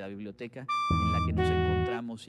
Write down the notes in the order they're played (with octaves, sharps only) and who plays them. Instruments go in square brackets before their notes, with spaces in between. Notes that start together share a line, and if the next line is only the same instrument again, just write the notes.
[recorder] D6
[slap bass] E2 G#2 D#3
[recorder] F#4